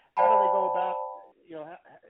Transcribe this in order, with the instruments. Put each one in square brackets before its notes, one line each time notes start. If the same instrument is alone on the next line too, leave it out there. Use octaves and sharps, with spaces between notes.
[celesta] C5 D5 F5 G5 A5 B5